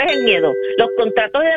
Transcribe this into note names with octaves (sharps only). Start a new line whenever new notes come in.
G4 B4